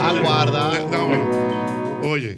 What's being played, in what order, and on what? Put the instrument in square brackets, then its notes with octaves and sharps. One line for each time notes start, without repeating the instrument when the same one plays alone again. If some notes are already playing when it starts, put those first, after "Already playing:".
Already playing: [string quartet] A2 F#3 B3
[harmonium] C#3
D#3
[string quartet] A2 F#3 B3 D#4 [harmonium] C#3
[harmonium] B2
B2
C#3
B2